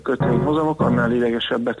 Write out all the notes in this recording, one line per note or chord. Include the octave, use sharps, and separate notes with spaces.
G#1 F#2 C#3 F#3
G#1 F#2 C#3 F#3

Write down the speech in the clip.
kötvényhozamok, annál idegesebbek